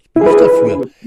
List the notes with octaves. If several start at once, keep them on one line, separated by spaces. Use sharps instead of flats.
E4
G#4
B4